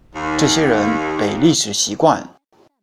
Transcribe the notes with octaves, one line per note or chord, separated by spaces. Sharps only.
D#2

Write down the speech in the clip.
这些人被历史习惯